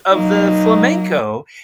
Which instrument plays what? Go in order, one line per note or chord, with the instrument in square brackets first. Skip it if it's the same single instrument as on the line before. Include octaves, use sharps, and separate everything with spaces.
[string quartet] F#3 A#3 [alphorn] D#4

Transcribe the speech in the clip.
of the flamenco?